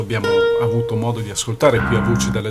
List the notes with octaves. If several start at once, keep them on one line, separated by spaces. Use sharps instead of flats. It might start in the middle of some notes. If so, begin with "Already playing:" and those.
A#4
C2 F2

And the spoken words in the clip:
abbiamo avuto modo di ascoltare qui a Voci dalle